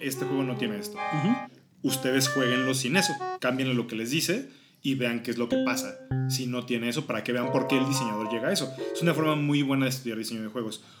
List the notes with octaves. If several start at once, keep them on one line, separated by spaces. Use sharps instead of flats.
F#4 G4 A4
G#3
D5 D#5 G5 G#5 C6 D6
C4
D5
G#5
F#4
C4
C3
G#4 B4 C#5 E5 A#5
G5 C6 D#6
C5 A#5 C6
E5
E4 F4 G4 A4 C#5